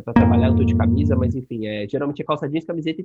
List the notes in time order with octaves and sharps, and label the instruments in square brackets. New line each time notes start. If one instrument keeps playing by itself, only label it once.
[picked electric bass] F2 G#2 A#3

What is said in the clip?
para trabalhar eu tô de camisa, mas enfim, é, geralmente é calça jeans, camiseta e